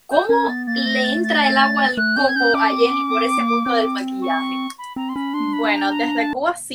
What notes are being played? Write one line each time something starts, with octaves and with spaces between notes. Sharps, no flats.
G6
C#4 G#6
B3 A6
A#3 A6
A3 A#6
A6
A6
A3 F#6
C4 G6
G#6
C#4 G6
C#4 D6
C4
C#4
C4
A#3
C4
C#6
B5
C4 A#5
C6
C#4 B5
D4 C6
B5
A#5
A#5
A5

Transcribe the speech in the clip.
¿Cómo le entra el agua al coco a Jenny por ese mundo del maquillaje? Bueno, desde Cuba